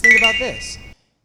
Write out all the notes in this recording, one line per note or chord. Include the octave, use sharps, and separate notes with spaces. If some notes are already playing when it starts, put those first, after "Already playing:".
B6
C#7
D#7
F7